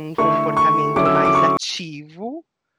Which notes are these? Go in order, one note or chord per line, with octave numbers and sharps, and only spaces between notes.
D3 A3 E4 C#6
C#6
D3 F#3 C#4 E4 D6
E6
D6
D6
C#6